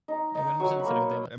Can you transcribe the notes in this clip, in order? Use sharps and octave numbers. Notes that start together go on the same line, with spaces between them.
D#4
D#4
F#3 C#6
B5
A#3